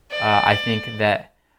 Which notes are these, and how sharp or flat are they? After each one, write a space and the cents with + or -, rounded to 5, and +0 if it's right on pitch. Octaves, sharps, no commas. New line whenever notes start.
D5 +25